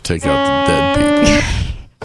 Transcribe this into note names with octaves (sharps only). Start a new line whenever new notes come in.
C#4
D4